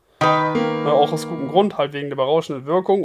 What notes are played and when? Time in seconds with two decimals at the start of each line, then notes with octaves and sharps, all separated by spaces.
0.21 D#3 B4 G5
0.55 A#3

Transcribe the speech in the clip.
äh, auch aus gutem Grund, halt wegen der berauschenden Wirkung.